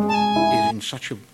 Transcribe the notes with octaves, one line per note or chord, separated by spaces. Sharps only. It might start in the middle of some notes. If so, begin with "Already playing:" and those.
Already playing: G#3
A5
G#5
E4